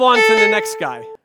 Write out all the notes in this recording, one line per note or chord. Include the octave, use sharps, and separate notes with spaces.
A4